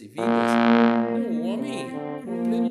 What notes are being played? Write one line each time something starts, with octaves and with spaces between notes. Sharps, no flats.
A#2 A#3
C3 C4
D3
F3 A#3